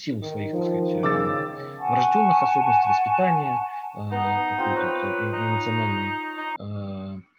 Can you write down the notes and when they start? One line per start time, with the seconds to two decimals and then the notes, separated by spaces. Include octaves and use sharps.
0.23 D#3
0.52 D#3 F3
1.03 C#3 D6 E6 A6
1.78 F#5 G#5 A5 C#6
4.12 B3 D#4
4.58 C4 F4 C5
4.76 B4 C#5
5.33 D#4
6.37 D#4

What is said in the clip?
силу своих, так сказать, врожденных особенностей воспитания, э, какой-то вот эмоциональной э,